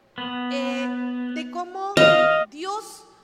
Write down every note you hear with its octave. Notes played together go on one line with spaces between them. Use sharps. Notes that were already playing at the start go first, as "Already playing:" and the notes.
B3
D#5 F5